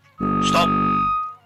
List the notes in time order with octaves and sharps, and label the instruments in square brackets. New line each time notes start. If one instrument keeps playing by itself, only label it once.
[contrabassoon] G1 [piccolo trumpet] D#6